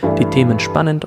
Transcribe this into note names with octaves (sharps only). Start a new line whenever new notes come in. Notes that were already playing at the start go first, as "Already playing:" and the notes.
G2 E3 A3 D5